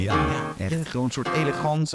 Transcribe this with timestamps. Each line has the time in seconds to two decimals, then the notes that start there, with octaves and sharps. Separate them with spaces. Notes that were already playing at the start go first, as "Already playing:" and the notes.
0.10 C3 D#3 A#3 C#4 G#4
1.25 F2 C3 F3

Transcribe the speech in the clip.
Ja, echt. Gewoon een soort elegant.